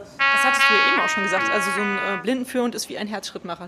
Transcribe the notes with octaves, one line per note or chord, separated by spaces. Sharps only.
C#4
C#4
D#4
C#4
B3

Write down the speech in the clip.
Das hattest du ja eben auch schon gesagt. Also so ein äh, Blindenführhund ist wie ein Herzschrittmacher.